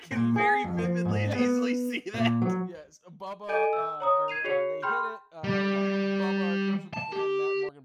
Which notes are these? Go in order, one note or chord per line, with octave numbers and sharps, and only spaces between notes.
A#2
G#4
F2
F3
G#2
B3
A#2
F#3
A4 D#5 G#5 G6 D7 D#7
E6
C#5 A#5 D#6
G#6 C7 D#7 F7
F#4 G#4 C#5 C7 C#7 F7
G#4 G5 B5 C6 F6 G6
G3
A5
G4